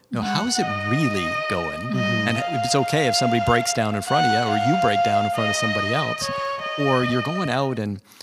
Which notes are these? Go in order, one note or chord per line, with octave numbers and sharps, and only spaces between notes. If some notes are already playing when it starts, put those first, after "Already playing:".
F#5
D#5
D#5
F5
F5
F#5
F5
D#5
C#5
D#5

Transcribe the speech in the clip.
No, mm-hmm. how is it really going? Mm-hmm. And it's okay if somebody breaks down in front of you or you break down in front of somebody else or you're going out and